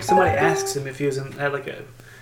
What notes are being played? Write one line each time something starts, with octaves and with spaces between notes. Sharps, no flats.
G#5
C#5
G5
C#5
G4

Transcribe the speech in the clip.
Somebody asks him if he was in, at like a